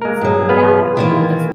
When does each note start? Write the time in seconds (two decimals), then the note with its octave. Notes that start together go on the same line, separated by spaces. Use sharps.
0.02 G#3 A#3 A#4
0.21 G2 F#3 G#4
0.49 B3 B4 F5
0.77 F4
0.97 D#3 E3 A#3